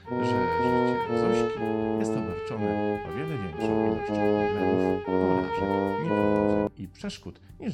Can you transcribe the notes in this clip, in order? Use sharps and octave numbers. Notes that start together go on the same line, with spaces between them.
B2 A#4
B2
A#2 A4
A2 G#4
A4
G#2 G#4
G4
A2 G#4
G#2
F#2
F#2 A#4
G2
G#2 B4